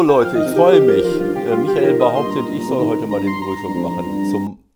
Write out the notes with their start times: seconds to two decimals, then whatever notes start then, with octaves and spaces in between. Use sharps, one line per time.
0.09 G5
0.24 F3 F5
0.35 D#3 D#5
0.45 C3
0.56 D#3 G4
0.72 F3 G4
0.88 F3 A#4
0.99 F3
1.05 F4
1.10 D#3
1.20 G2 F4
1.36 G4
1.52 G2 F4
1.68 G4
1.79 F3
1.83 D#3 A#4
2.00 D#5
2.15 A#2 C6
2.26 G2
2.31 A#2 A#5
2.47 G2
2.58 A#2
2.68 C3
2.79 D#3
3.11 G2 A#5
3.27 C6
3.42 A#5
3.68 G2
3.75 F2
4.06 G2